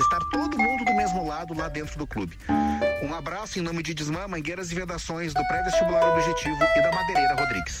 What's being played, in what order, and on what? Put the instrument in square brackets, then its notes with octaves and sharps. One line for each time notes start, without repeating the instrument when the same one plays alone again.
[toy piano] D6
D4
G5
F#5
D5
[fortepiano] D2
D5
[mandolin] F#5
E4
B4
A5
E5
A#5
F#5
F5